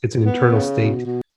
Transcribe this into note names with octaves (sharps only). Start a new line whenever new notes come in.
B3
C#3
B2
B2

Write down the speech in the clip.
it's an internal state